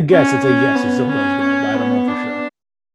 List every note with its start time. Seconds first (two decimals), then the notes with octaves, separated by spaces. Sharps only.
0.11 C#4
0.44 C#4
0.75 B3
1.09 C#4
1.41 C#4
1.74 B3
2.07 D4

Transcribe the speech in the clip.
guess, I'd say yes, he still does go, but I don't know for sure.